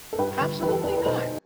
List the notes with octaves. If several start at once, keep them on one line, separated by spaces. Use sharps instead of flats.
A4
G2 G4 B4
G1
E3 G4 B4
A4
G4 B4
E2 B4 D5
B4 D5
B1 A4 C5